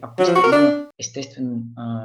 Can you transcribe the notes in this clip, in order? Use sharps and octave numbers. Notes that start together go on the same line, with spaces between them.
F#3
F3
F#4
A#4
D4